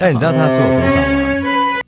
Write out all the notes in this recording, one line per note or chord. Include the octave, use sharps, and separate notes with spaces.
C3
C#4
B4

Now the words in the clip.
但你知道他书有多少吗？